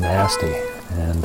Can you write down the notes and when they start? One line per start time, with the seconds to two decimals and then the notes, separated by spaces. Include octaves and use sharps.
0.02 G#5
0.09 A#5
0.17 A4
0.24 C6
0.31 B4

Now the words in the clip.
nasty and